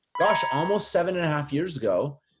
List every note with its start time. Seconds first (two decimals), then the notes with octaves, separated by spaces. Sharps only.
0.15 B5
0.20 G#6
0.25 A#5
0.30 C#7